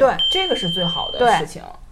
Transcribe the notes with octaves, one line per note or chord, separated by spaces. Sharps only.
G7